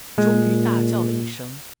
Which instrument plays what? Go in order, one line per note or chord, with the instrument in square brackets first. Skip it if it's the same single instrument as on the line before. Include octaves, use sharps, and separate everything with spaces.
[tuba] A#2 [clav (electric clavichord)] G#3